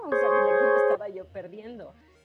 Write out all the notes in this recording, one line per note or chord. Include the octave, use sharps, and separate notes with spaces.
G#4 C5 C#5